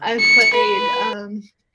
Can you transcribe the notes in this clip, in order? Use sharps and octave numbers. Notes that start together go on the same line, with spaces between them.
C#7
B4